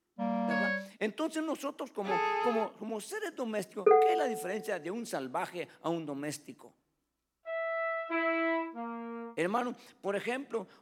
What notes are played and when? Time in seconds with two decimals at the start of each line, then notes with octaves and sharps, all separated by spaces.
0.19 G3 A#3
0.50 C#5
2.05 G#4 A4
3.86 A4 F#5
7.47 E5
8.10 E4
8.75 A#3